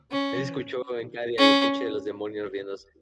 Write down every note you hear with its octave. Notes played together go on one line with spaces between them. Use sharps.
C#4
C#4